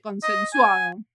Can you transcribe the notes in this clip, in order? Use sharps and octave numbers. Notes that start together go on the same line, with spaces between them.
D#5
G#5